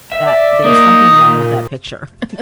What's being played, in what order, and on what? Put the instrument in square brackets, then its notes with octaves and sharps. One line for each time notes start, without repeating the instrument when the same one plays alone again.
[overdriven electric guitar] E5
[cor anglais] D5
[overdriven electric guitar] A#3 [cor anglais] D#4
[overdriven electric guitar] A#2